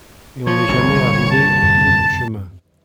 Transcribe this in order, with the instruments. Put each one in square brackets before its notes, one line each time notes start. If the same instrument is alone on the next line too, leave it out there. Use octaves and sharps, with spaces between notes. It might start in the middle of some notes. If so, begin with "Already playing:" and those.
[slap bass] F3 [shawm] C#5
[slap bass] G1 C2 A#2
[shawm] A5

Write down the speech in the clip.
et on n'est jamais arrivé au bout du chemin.